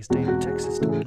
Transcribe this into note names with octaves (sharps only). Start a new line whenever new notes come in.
E2 B2 G#3 C4 F#4
F#4
G#4
G#4
C#3 E3 A3 A4
G#4